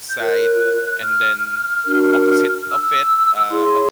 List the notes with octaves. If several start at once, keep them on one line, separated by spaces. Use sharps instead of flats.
G6
F4 A#4 C#5 F#6
F6
D4 F#4 A#4
F6
E6
E4 G#4 C#5 C6